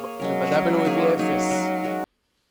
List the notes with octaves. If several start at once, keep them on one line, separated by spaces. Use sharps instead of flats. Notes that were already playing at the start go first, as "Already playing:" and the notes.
Already playing: A#3 G#4 C#5
F#3 G#3 C#4 A#4
G#3 C#4 A#4
A#3 D#4 G#4 C#5
F#3 A#3 D#4 G#4 C#5
G#3 F#4 A#4
G#3 F#4 A#4